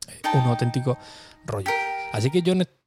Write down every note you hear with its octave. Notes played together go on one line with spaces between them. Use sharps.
D#4 G5 A5
G4 A#4